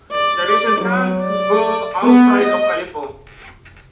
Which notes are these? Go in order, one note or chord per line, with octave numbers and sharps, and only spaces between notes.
D5
F#3
D5
B3
D#5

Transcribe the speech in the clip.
the patient can't go outside of Aleppo.